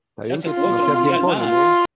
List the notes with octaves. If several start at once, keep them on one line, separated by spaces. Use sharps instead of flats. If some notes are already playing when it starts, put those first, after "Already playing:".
F4
F4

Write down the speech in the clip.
Está que no sé a quién ponen, ¿eh?